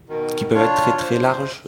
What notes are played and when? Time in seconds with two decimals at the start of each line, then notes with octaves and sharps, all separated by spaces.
0.09 B2 D#3
0.55 D4 F4 C#5
1.01 C5